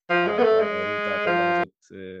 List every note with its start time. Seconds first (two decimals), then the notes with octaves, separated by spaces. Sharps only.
0.10 F3
0.26 G#3
0.39 B3
0.43 A3
0.60 G#3
1.27 F3